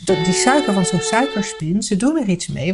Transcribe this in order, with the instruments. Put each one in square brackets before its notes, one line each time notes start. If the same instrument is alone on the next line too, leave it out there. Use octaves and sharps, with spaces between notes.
[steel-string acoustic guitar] F#4 [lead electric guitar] A4